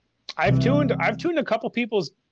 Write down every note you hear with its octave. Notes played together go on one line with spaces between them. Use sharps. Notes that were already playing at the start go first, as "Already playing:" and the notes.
C2 C3 E3